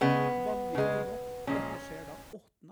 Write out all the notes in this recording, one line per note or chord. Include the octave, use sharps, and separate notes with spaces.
C#3 G#3 B3
C#3 G#3
A#2 F3 G#3 C#4